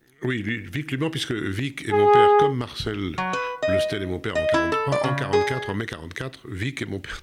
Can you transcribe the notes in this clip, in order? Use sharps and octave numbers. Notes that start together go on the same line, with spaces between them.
G#4
F#3
B4
D#5
D#5
E4
A4
D5
C#3
G#4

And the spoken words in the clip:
Oui, Vic ment puisque Vic et mon père, comme Marcel Bleusten et mon père en 43, en 44, en mai 44, Vic et mon père